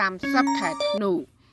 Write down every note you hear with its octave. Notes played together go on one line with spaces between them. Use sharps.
C#4
A#5
D6
D5